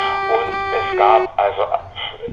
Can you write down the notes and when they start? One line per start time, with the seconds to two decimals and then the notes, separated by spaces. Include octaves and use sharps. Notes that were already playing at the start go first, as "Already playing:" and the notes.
Already playing: G4
0.50 G4
0.92 F#4